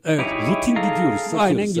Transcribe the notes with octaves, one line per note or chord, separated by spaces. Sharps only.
D#4 E4 G4 G#4 C#5
G#4 A4 F5 A#5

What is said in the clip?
Evet. Rutin gidiyoruz Aynen sadece.